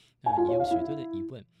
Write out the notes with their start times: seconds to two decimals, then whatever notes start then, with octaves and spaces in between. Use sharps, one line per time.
0.26 G#5
0.37 F4
0.49 C#5
0.60 F5
0.71 E4